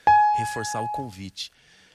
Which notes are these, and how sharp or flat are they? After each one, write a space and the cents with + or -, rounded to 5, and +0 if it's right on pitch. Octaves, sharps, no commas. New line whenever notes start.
G#5 +15